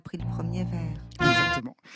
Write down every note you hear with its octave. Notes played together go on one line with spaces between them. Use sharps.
A#1
D#2 A#2 E3 F4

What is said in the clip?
pris le premier verre. Exactement.